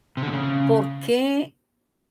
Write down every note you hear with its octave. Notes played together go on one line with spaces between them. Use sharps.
C3
D3
A#2
C#3